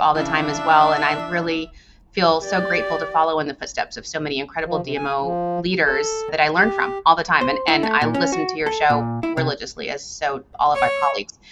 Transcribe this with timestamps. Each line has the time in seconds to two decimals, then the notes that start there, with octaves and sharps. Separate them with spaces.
0.15 C#3 E3 D4 E5
2.41 G4 D5
4.65 F3
4.82 C3
4.96 G#5
5.21 F3
5.85 A4
6.58 G4
7.41 C5
7.68 E4
7.83 A3
8.01 A#2
8.14 C#4
8.32 F#4
8.66 A4
8.90 A#2
9.23 E4
9.37 C3
10.76 C#5